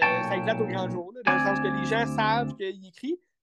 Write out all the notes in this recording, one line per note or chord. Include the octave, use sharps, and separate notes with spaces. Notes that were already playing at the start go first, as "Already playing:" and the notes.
B1 A#2 D4 C#5 G5 A5
D2 C4 D5 G#5